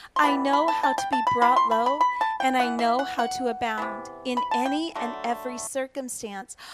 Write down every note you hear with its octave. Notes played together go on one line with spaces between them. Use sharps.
C6
E3 G3 B3 B5
B5
A5
A5
G5
A5
B5
E3 B3 B5
C6
B5
B5
B5
A5
G5
E3 B3 F#5
E5
F#5
F#5
C3 E3 B3
B5
A5
G5
D3 F#3 A3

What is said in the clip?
I know how to be brought low, and I know how to abound. In any and every circumstance,